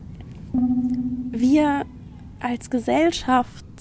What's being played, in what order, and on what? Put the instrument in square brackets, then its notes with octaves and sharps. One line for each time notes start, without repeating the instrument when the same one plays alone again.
[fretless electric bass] B3 C4